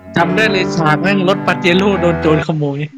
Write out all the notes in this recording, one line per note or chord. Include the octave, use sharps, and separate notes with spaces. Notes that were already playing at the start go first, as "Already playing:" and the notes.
Already playing: F#2
D3 F#3
E3
F#3
A3
D2 G3
D3
D3
B2
E2
E2 E3
C3 E3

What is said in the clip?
จำได้เลยฉากแม่งรถปาเจโร่โดนโจรขโมย